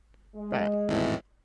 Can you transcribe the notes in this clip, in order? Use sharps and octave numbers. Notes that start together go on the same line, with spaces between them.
G#3
G#1 E2 A2